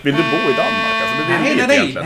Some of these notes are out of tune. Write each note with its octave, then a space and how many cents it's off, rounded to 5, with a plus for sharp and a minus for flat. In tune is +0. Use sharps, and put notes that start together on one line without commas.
A3 +25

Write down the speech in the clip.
vill du bo i Danmark? Alltså, du vill Nej, nej, nej, egentligen?